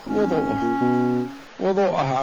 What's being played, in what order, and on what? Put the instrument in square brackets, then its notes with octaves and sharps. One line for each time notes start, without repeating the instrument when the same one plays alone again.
[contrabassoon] G#1 [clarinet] C#4
[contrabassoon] A#2
B2